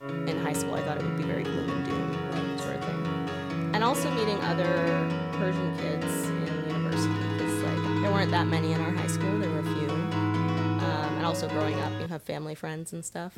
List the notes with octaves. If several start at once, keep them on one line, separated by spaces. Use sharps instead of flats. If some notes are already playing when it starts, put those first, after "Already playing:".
Already playing: C#3 E4
E3
F#2
F#2
C#3
E3
F#2
F#2 G#4
C#3 F#4
E3 F#4
F#2
F#2 F#4 G#4
C#3
E3 F#4
F#2
F#2 G#4
E3
F#2
B3
E3 C#4
E4
F#4
F#2 G#4
E3 E4
F#2 C#4
B3
E3 C#4
F#2 E4
E3 C#4
F#2
E3 B3
F#2 G#3
E3 G#3
F#2 G#3
E3 F#4
G#2 G#4
B4
E3 G#4
B4
G#4
G#2 B4
G#4
E3 B4
G#4
B4
G#2 G#4
B4
E3 G#4
B4
G#4
G#2
E3
G#2 B4
E3 G#4
G#2 B4
E3 B4
G#2 G#4
E3 F#4
G#2 E4
E3 B3
F#4
G#2 E4
F#3 G#4
G#2 F#4
F#3
G#2 B4
G#4
F#3 F#4
G#4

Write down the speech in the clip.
in high school I thought it would be very gloom and doom Right. sort of thing. And also meeting other Persian kids in university because like there weren't that many in our high school. There were a few. Um, and also growing up, you have family friends and stuff.